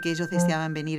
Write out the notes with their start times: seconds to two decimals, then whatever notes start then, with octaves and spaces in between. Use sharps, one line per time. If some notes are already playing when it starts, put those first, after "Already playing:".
Already playing: G6
0.32 F3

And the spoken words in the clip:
que ellos deseaban venir